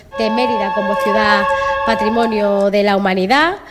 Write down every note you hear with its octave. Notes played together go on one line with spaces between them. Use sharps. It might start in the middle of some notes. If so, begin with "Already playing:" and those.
C#5 A5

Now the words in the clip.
de Mérida como ciudad patrimonio de la humanidad.